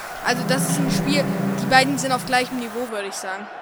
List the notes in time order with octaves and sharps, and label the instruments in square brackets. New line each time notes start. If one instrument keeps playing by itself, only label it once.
[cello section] C#3 E3 F3 G3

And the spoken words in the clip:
Also das ist ein Spiel, die beiden sind auf gleichem Niveau, würde ich sagen.